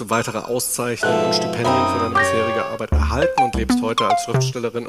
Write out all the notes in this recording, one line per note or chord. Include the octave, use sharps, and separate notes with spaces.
D#6
G#2 B2 F3 A4 E5 F#6
F#2 C4 D#4 E4 D#6
G4 C#5 D6 G6 A#6
D2
C5
G5
C2
B3
C6
F5
C3